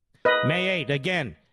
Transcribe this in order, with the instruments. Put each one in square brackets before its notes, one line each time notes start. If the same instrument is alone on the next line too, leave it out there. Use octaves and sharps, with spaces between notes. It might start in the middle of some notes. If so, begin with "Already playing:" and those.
[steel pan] B4 D#5